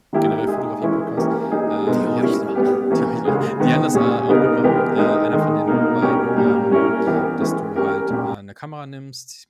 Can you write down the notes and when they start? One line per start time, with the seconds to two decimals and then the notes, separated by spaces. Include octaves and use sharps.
0.13 D#3 G3 A#3 E4 G4
0.47 G#3 D#4 G#4
0.82 E3 G#3 C#4 E4
1.17 E3 A#3 C#4 G4 A#4
1.52 G3 A#3 D#4 G#4
1.87 B2 G#3 B3 D#4 A#4
2.21 G3 C#4 E4 A#4
2.55 G3 B3 G4
2.90 E3 A#3 C#4
3.25 C#3 G#3 C#4 G#4
3.60 D#3 G#3 B3
3.94 A#2 G3 C#4 G#4
4.29 C#3 G3 B3 D#4 A#4
4.64 E3 G#3 B3 G4 A#4
4.97 G#3 D#4 A#4
5.32 D#3 G#3 D#4
5.67 B2 A#3 D#4 A#4
6.01 B2 G3 C#4 G4 A#4
6.37 A#2 G3 A#3
6.71 G3 C#4 E4 A#4
7.06 E3 G3 B3 G4 A#4
7.40 E3 G#3 C#4
7.76 G3 C#4 G4 A#4
8.10 A#2 G3 A#3 C#4 G4